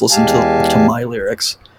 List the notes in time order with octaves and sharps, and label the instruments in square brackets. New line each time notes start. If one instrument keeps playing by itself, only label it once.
[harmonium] E2 G#3 G4 F5 G#5 A5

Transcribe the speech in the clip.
Listen to to my lyrics.